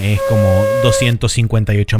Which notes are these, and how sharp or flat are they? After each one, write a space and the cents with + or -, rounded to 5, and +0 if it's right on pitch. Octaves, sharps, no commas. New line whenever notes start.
C#5 -35